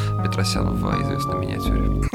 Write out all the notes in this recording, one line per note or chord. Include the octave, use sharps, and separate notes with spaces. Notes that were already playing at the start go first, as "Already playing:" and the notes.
Already playing: G#2 D#3 D#6
F#3
A#1
C#3 D6
F#2
G#1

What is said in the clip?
Петросян в известной миниатюре.